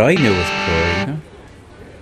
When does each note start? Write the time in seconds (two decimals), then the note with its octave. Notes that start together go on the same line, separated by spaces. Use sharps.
0.17 G3 A4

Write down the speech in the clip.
I knew was poor, you know.